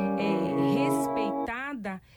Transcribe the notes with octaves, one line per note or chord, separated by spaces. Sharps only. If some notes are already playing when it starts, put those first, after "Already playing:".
Already playing: G3 A#3 C#4
E3
C#3
E4
E4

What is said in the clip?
é, respeitada,